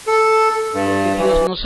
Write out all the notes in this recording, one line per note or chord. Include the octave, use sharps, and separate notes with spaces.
A4
G2
E3